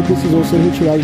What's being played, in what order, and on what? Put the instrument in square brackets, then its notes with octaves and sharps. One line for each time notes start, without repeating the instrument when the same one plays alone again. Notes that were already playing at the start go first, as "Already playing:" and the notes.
Already playing: [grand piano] F2 C#4 [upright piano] F3 F4
[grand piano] C#3
G#3
C#4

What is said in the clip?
e precisou ser retirado